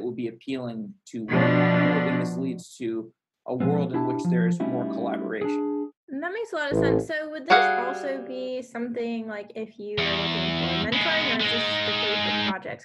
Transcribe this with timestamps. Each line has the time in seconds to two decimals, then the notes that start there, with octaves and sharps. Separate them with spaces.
1.31 B2 F3 D4
3.60 B2 F3 G#3 B3 C4
3.94 D4 E4 G4 A5
4.24 F3
4.60 G3 A3 C#4 D#4 E4 F#4
5.41 D4 G#4
6.71 A1
7.50 G3 F#4 G#4 F5 F#5
9.98 E2
10.93 G#3 B3
11.40 G#3 D#4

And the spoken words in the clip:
will be appealing to work on. And I'm hoping this leads to a world in which there's more collaboration. That makes a lot of sense. So, would this also be something like if you were looking for mentoring, or is this strictly for projects?